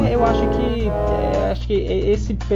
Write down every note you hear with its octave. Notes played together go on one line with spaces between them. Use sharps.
F#2 C#3 E3 A3
G#2 E3 G#3